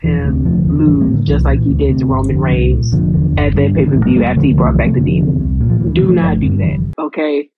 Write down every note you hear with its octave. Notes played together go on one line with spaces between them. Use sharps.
E1 E3
D2 C3
F1 D3 F3
E2 D3
A1 E3 G3
G3 A#3
A2
D3
C2 E3
A#2
D2
C3
G1
F2 D3
C2
A#2
F1 D3 F3
E2 D3
G1
G2 D3
A1 E3
D3
A2 E3
G3 A#3
E1 G3 A#3
D2 D3 F3 A3
C2 F3 A3
E3 G3
C3
F3 A3
F1 D3 F3
E2 C3
C2
A#2
F3
D2 E3
E3
C3
F3 A3
G1
G2 D3
F1 E3 G3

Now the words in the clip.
him lose just like he did to Roman Reigns at that pay per view after he brought back the Demon. Do not do that, okay?